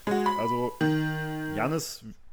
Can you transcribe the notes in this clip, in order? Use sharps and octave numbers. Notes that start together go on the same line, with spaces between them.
G#3 F#4
B5
D#3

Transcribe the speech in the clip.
Also, Janis,